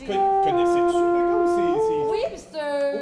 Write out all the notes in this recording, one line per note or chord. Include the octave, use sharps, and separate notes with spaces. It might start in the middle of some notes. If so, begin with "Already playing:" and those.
G4
F4
F4
A4